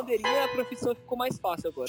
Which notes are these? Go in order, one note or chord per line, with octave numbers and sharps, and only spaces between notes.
B4 G#5 A5 B5 C6